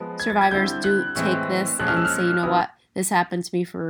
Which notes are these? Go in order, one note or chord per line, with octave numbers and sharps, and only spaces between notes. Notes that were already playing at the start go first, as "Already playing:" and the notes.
Already playing: F3 G#3 B3
G#6
A6
G#6
D3 G3 C4 E4 G6
F#6
A2 E3 G#3 C4
A#2 F3 G#3 C#4 F#6
F6
E6
F6
D3 F#3 B3 E4 D#6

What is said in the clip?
survivors do take this and say you know what this happened to me for a